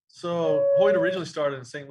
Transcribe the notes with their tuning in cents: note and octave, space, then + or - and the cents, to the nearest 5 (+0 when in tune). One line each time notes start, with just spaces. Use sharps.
C#5 +15